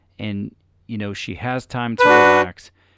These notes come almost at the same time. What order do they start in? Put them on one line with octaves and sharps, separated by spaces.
B4 D4 F#4